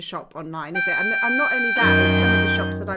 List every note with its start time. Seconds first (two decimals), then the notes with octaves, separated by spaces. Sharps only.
0.75 G5
1.77 F#2 D#3 G6